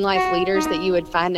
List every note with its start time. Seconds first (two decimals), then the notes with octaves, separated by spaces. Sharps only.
0.15 F#4
0.55 D#4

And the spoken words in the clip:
life leaders that you would find